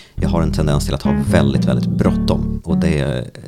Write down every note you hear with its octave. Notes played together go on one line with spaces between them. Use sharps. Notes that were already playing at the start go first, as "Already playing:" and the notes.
D#1 G3
D2 G#3
G#2 G#3
A#2 F3 G3
D1 F#3 A3
F#3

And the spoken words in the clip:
Jag har en tendens till att ha väldigt, väldigt bråttom. Och det,